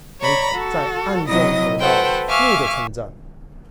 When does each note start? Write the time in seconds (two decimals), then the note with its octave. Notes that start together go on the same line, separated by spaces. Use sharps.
0.20 C#5 D5 A#5 B5
0.55 F#4 A4
1.28 C3 F#3 E4 D#5 D#6 A#6
1.80 F#4 A4 B4 C5 F#5 G5
2.28 E5 F5 G#5 C#6 D6 F6